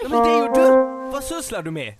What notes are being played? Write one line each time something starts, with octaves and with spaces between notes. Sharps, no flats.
A#3
C4